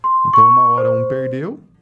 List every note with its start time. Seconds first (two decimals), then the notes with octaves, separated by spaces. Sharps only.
0.04 C6
0.33 C#6
0.78 C5